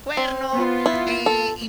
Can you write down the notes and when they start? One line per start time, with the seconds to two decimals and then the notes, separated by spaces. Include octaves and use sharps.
0.17 C4
0.52 B3 F4
0.86 E4
1.26 A4